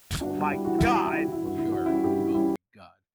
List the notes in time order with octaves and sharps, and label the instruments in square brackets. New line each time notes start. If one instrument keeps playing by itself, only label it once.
[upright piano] G1 [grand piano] D4 F#4
[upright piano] G3
[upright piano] G3 [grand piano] E4
[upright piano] E3 [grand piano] F#4
[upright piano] G3 [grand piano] E4
[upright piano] G3 [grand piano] F#4
[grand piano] E4
[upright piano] E3
[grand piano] F#4
[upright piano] E3 [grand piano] E4
[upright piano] G2 [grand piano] F#4
[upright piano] E3 [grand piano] E4
[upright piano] E3 [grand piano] F#4
[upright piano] G3 [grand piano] C#4 E4
[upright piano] G2 [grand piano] E4 G4
[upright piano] E3
[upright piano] G3 [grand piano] C#4 E4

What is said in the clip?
Oh my God! You are. Oh my God.